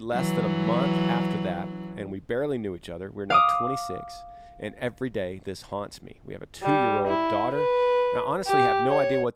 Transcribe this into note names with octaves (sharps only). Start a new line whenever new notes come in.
E3 F#3
F5 D6 D#6
G3
E4
B4
G4
C#5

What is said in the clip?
less than a month after that and we barely knew each other. We're now 26 and every day this haunts me. We have a two-year-old daughter and i honestly have no idea what